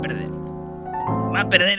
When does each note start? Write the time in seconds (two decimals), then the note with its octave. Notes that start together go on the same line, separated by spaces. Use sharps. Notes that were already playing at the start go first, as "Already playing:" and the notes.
Already playing: D#2 D#3 F#3 C4
0.86 F#5
0.93 A5
1.00 A#5
1.07 A1 A2 F#3 A3 C4 C6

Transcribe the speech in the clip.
perder. Va a perder,